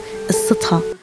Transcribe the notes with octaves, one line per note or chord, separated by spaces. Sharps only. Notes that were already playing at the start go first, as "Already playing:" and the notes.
Already playing: A4
A4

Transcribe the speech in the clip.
قصتها